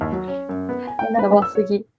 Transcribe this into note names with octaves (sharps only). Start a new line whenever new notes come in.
D#2
F#3
C#4
F#2
B3
G#5
G5
B4
E6
C#5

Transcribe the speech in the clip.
やかばすぎ。